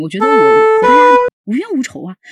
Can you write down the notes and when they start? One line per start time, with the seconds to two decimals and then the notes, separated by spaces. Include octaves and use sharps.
0.21 A4
0.83 B4